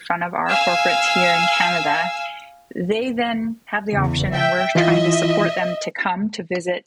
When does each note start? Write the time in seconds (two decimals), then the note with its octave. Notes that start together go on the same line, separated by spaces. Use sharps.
0.49 F5 G#5 E6
3.92 E2 C#3
4.32 E5 G5
4.75 E3 E4 F4 D#5 E5